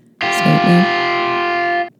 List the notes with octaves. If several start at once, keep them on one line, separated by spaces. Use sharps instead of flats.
F4 G4